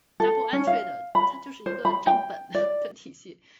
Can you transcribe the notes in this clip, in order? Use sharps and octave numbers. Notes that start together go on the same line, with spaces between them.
A4
C#4
F5
B5
C5
B5
G5
D5